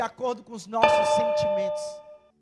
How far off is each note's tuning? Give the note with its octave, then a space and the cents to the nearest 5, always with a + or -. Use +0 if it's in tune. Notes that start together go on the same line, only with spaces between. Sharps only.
D5 +40 A5 +0